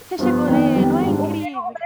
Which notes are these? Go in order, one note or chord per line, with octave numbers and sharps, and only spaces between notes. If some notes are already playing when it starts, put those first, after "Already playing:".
G2 F3 B3
F2 D#3 B3 D#4
F2 D#3 G3 B3
G#2 G3 D4